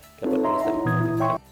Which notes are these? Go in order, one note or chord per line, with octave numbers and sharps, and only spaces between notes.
C4 D#4 F4 A4 B4 C#5
C#5 D#5 E5 A#5 C6
D#4 E4 F#5 A#5
A#2 E3 B3 B4 D#6 G#6
E4
C#5 E5 G5 C6 C#6